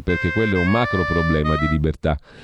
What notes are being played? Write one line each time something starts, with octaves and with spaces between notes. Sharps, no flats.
C5
C5
C#5
D5
D#5
E5